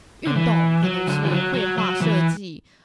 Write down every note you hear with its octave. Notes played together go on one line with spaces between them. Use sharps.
D3
E3
F#3
D3
E3
F#3
F#3
F#3
E3